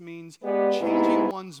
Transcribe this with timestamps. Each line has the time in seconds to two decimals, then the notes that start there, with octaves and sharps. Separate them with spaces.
0.42 G#3 B3 G4 B4 D5
0.79 G#2 C3 B3 D#4 E4